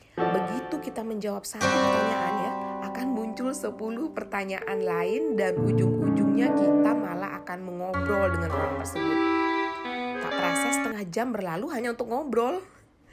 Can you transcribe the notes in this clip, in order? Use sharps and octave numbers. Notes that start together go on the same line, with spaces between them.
F3 F#4 A4 D5
G3 C4 F#4 G4
A4
F2 A#2 D3
G#3 C#4 D#4
D3 D4 B4 D#5
F2 C#4
C#3 C4 G4 G#4 D5 B5
E4 G4
B3
G#4 C5 G#5
C#4 D5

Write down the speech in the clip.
begitu kita menjawab satu pertanyaan ya, akan muncul 10 pertanyaan lain dan ujung-ujungnya kita malah akan mengobrol dengan orang tersebut. Tak terasa setengah jam berlalu hanya untuk ngobrol.